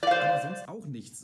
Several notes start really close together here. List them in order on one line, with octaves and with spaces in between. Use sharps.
D5 F5 C5